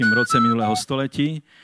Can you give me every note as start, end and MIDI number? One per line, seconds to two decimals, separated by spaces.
0.02 0.24 90
0.30 0.52 88
0.61 0.78 78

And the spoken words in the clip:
roce minulého století,